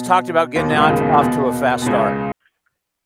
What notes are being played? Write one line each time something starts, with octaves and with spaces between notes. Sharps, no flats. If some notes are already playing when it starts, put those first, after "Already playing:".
Already playing: B2
D#2 D#3
B2
C#2 C#3
D#2 D#3
C#2 C#3
B2
A#2
B2
B2
C#2 C#3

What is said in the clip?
talked about getting out off to a fast start?